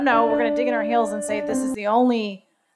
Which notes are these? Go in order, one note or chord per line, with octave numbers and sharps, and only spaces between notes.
D4
D4
D4
C4